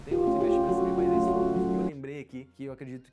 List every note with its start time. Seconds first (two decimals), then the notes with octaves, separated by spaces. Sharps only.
0.11 F4 G4
0.27 A3 C#4
0.41 F4 G4
0.69 F#3 F#4
0.98 F4
1.14 A3 C#4
1.28 F#4
1.56 F#3